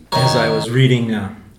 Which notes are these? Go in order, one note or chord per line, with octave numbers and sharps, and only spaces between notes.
F#2 D#3 F#3 A#4 C#5